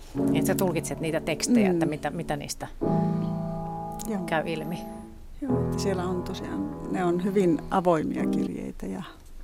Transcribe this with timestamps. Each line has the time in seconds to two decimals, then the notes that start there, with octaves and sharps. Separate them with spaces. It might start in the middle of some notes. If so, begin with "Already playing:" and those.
0.14 C#2 C#3 F#3 A3 D4
2.81 A2 E3 G3
5.48 E2 B2 G#3
8.16 D#3 G3 C4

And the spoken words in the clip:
Että sä tulkitset niitä tekstejä, mm. että mitä, mitä niistä Joo. käy ilmi. Joo, että siellä on tosiaan, ne on hyvin avoimia kirjeitä ja,